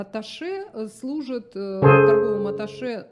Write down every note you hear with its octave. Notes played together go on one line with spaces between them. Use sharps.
C#3 G#4 A4 C5